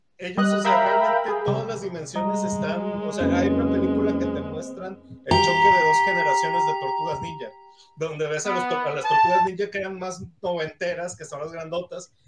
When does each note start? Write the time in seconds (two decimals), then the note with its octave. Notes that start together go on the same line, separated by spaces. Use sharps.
0.38 G3 D#5 F#6
0.65 A#4 E5 F5 G5 A#5 B5
1.28 G#4
1.47 C3 G3
2.15 G3 G#3 D#5 A#5
3.20 F#1 F2 C4 G#4 B4
5.31 G4 A#5
8.44 B3
9.04 A5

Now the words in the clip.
ellos, o sea, realmente todas las dimensiones están, o sea, hay una película que te muestran el choque de dos generaciones de tortugas ninja, donde ves a, las tortugas ninja que eran más noventeras, que son las grandotas,